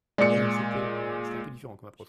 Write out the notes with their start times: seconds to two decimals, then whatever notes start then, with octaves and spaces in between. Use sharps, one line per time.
0.18 A#2 G#3 D5 C#7